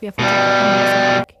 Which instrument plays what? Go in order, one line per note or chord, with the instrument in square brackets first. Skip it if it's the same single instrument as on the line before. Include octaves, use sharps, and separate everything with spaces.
[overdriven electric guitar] B2 G3